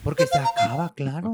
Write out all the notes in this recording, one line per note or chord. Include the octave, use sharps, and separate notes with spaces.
C5
F5
A#5
F5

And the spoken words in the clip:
Porque se acaba, claro.